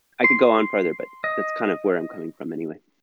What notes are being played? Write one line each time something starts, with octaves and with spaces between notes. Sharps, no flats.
C6
D#5